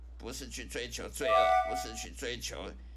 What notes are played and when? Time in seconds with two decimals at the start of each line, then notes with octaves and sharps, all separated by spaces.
1.23 E5
1.28 D6
1.33 F#5